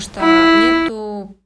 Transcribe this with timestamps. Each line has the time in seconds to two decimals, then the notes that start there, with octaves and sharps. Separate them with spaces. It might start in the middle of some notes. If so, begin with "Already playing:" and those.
0.21 E4